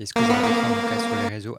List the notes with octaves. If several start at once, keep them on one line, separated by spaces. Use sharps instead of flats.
A#3
B3
A#3